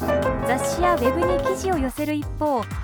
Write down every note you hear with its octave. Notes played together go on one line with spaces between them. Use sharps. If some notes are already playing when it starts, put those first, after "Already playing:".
Already playing: F1 E2 C3
D5
C5
C#5
C#5
D5
C5
C5
C#5
C5